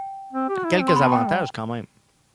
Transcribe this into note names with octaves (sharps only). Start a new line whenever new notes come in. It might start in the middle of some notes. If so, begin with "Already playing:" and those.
Already playing: G5
C4
G4
F#4
E4
D#4
C4
C6
B3 B5
A5
B3 G5
G3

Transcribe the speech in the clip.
Quelques avantages quand même.